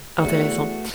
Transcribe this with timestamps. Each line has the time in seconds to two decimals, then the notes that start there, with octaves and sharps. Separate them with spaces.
0.18 E2 A3 F#4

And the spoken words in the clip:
intéressant.